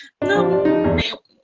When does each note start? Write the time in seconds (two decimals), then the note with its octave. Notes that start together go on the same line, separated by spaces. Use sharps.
0.22 D4
0.35 F3
0.53 D5
0.65 D#4
0.84 E2